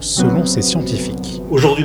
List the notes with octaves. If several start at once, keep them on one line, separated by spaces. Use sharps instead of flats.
C3 F#3 B3 C4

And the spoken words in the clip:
selon ces scientifiques. Aujourd'hui,